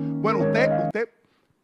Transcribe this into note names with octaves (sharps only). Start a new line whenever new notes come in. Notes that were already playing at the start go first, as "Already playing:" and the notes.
Already playing: D#3 A#3 C#4
A#4
D#3 G#3 C#4 C#5
D#5
F5